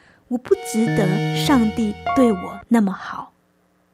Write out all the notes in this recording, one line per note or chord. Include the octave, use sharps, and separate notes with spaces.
A#4 F#5
D#3 D#4 A6
E2
F5 C#6